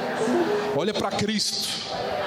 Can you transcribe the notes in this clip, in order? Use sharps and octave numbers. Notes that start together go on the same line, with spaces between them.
A4
B3
F4
E4
G#4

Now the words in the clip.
Olha para Cristo.